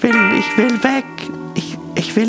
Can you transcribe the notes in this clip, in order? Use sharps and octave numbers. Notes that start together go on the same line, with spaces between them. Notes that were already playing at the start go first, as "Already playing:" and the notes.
D4 A#4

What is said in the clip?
will, ich will weg. Ich, ich will